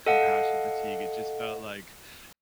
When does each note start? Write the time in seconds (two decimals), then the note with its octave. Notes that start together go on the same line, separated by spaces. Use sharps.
0.06 A4 D#5 F5 F#5